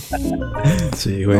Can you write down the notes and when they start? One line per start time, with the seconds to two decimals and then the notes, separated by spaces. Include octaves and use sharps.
0.10 A#1 F2 C#4
0.24 E3 G#3 C4 D4 E4
0.38 B1 A#2 D4 C5 F#6
0.54 G2 G#4 D#5 A#5 D6
0.69 D2 A2 C5